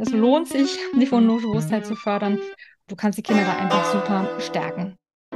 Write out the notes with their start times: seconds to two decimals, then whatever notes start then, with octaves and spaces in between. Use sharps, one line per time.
0.07 C4
0.51 D#4
0.65 F#4
0.93 C#4
1.12 G3
1.30 B5
1.53 D#3
1.70 G#3
1.93 D6
2.25 G4
3.29 C4 D4 F#4
3.70 E3 B3 D4